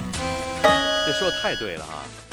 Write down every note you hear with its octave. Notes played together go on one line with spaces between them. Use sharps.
C4
C#4 D#5 F#6 G#6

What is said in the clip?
这说的太对了啊！